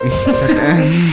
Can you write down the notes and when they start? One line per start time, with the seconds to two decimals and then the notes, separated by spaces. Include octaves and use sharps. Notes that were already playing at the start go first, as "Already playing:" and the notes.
Already playing: A#4 C5
0.12 C5
0.25 D5
0.33 C5
0.49 D#4
0.55 D4
0.77 C4